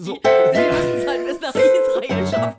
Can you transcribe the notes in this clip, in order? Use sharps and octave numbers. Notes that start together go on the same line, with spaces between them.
A4 C5 E5 F#5 G5
F4 B4 D#5 E5
A4 B4 C5
F#2 D3 F#5
A#2 E5